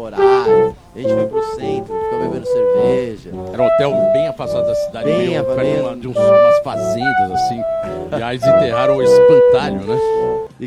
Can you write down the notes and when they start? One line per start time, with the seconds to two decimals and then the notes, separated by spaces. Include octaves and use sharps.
0.17 G4
0.46 C2 C3 F#3 A4
1.03 A2 F#3 C5
1.32 A4
1.60 A2 F#3 G4
1.89 A4
2.17 E2 C3 E3 G3
2.45 B4
2.74 C2 B2 F#3
3.31 F#2 F#3
3.59 E5
3.87 G2 D3 F#3 E5
4.44 F#2 E3 G3 D5
5.02 A2 E3 G3 D5
5.30 C5
5.59 E2 C3 E3 G3
6.15 A2 G3 D5
6.72 A2 F#3 E5
7.01 F#5
7.29 C2 C3 G3 F#5
7.58 E5
7.85 E2 D3 F#3
8.43 F#2 E3 G3 E5
8.71 D5
8.99 C2 B2 G3 B4
9.57 D2 C3 G3
9.85 A4
10.14 C2 B2 F#3